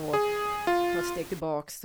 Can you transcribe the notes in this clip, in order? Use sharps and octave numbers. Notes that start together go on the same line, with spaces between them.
G#4
F4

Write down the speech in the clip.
att ta ett steg tillbaks